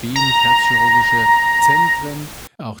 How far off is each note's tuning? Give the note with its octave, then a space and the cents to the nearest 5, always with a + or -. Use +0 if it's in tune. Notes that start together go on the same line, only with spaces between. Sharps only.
A#5 +5